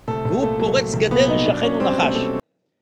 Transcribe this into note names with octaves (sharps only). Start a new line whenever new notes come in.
C2 A3 A4
C2
A#2 A3 A4
F#3
C2
C2
A#2 B3 B4
F#3 D#4 D#5
B2 D4 D5
B2 C#4 C#5
G3 C4 C5
A3 B3 A4
B2 A3 A4